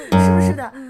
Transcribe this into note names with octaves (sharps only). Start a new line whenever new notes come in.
F#2